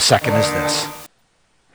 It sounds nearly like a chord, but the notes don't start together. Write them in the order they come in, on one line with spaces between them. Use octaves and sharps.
D#3 D3 A#2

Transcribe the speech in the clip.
second is this